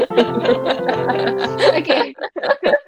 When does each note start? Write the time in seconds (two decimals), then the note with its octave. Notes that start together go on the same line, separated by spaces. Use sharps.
0.10 F3 A4
0.27 C3
0.44 A3 C5
0.61 C4
0.78 F3 B4
0.89 A4
0.95 C3 B4
1.12 G3 G4
1.29 C4
1.46 C3 A4